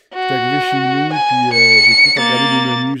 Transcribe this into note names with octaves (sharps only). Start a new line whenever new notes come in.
F#4
G#5
C#7
A#3 A6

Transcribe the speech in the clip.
Je suis arrivé chez nous, puis euh, j'ai tout regardé les menus.